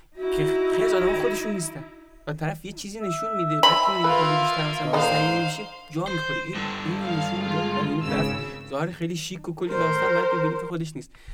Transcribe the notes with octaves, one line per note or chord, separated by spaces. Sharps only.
D#4 E4 F#4
E5
B5
A#3 F4 B4
D3 D#3 D#4 C5 F5
C5
G2 D3
F5
G#3 F4
G#1 C#3 E6
A#4 C5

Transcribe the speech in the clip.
که خیلی از آدم خودشون نیستن. و طرف یه چیزی نشون میده بعد که میره یه خورده بیشتر مثلا باش صمیمی آره. میشیم جا می‌خوری ای اینو نشون می‌داد. بعد یعنی طرف ظاهر خیلی شیک و کلی آره. داستان بعد می‌بینی که خودش نیست.